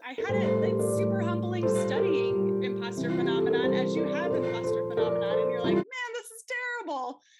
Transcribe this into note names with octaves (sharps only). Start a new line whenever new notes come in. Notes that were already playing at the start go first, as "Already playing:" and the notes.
A#4
A2 G3 A4 C5
A4 C5
G4 A#4
A#4 D5
A2 G3
A#2 G3 A4 C5
G4 A#4
A#2 G3
C3 E3 G3
F4
G4
A4
A#4
C3 E3 G3 A4 C5
A#4 D5
A#4
A#2 F3 A4 C5
A4 C5
A#2 F3 A#4 D5
A4 C5
C3 E3 G3 F4 A4